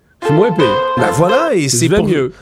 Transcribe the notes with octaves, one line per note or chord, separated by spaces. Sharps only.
F4 A4
B3 C5
F4 A4
C5